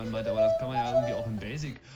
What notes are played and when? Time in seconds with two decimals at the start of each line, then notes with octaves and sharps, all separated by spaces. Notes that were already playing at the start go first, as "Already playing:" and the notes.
0.03 B4
0.13 C#5
0.25 D5
0.35 E5
0.74 G#5
0.83 F#5
0.92 E5
1.01 D5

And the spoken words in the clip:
und meinte, aber das kann man ja irgendwie auch in Basic